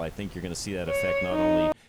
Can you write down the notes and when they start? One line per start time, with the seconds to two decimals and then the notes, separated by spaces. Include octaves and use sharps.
0.89 C#5
1.32 D#4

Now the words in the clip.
I think you're going to see that affect not only